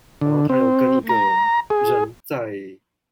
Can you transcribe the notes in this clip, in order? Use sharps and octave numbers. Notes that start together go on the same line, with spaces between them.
D3
C4
A#5
G#4